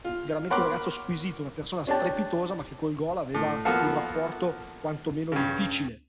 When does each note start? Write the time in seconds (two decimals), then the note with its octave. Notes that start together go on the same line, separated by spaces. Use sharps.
0.05 F4
0.50 A#4 C#5 F#5 B5 C6 D6
1.87 C#4 D4 G4 A5
3.34 A2
3.65 F3 A#3 B3 F#4 A4 F5
5.32 G2 C#3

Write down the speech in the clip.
veramente un ragazzo squisito, una persona strepitosa, ma che col gol aveva un rapporto quantomeno difficile.